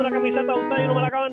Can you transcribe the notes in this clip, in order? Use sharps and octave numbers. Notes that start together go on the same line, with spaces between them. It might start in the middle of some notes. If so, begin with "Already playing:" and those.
Already playing: B3
G#4
B4
D#4
D3